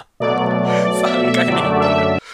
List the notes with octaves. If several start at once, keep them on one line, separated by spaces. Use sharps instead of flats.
B2 F#3 A3 D5
D5
E5
E5
F#2 D3 F#3 A3 D5
E5